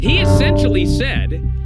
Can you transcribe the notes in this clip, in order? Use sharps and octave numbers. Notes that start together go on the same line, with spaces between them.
G2
F#2
G2